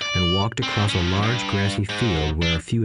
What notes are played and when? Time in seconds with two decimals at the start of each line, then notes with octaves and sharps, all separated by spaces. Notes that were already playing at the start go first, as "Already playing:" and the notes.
0.02 D5
0.63 C4 D4
0.90 F3 C#4
1.23 G2
1.89 G#2
2.43 D4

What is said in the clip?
and walked across a large grassy field where a few